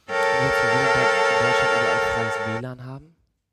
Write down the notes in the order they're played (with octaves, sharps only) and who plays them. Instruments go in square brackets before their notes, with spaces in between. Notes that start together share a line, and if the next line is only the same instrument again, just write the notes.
[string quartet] A4 A#4 C#5 F5 G5 A5